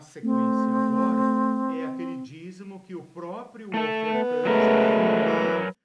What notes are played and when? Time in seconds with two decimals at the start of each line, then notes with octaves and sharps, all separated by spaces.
0.24 A3 C4
3.74 A3 A4
4.13 B3
4.45 C#3 F#3 G#3 A3 A#4 B4
5.20 E3